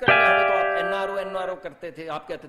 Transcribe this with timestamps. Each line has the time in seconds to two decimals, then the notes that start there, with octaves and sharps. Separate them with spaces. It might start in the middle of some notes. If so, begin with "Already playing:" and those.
0.08 G4 D5 E5 F5 G#5